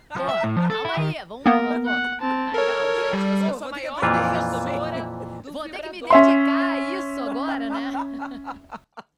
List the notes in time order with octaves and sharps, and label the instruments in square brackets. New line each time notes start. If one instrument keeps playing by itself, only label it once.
[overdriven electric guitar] F3
E5
A2
F3
A4
E4
D#3
[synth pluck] A#3 B3 [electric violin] A#4
[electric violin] F#5
C4 A5
[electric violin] A4 [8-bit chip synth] A#4 C#5
[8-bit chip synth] G3
[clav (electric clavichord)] F2 A#2 E3 F4
[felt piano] C#4 E5 C6